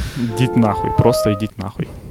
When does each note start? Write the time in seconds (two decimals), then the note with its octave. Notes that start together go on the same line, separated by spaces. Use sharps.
0.27 G1 G2 F3 C4 F4 A4
0.62 A4 C5
0.97 C5 D#5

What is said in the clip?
Йдіть нахуй, просто йдіть нахуй.